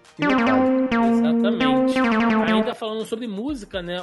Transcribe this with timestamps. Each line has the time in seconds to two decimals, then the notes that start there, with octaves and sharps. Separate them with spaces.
0.22 D4
0.30 C4
0.38 A#3
0.46 C4
0.92 A#3
1.61 C4
1.96 C4
2.04 A#3
2.12 A3
2.20 A#3
2.30 A3
2.48 A3